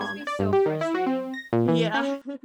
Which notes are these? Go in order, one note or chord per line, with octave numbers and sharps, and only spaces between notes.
G#6
D5
G2
G4
D#3
E4
F#4
C4
A#6
A#2
E3
C#4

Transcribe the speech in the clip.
Must Um, be so frustrating. yeah.